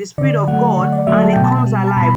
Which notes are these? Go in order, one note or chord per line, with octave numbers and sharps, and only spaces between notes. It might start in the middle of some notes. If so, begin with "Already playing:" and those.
D3 D5
F#3 A3 F#5
D3 F#5
D5
F#3 A3 E5
A5
B2 G5
A5
G3
A5
B2 B5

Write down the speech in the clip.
the Spirit of God and it comes alive.